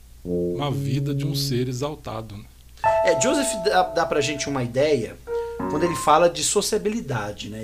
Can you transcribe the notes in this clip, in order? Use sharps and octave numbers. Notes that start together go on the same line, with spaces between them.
F2
C#3
E5 A5
A#4
F#2
C6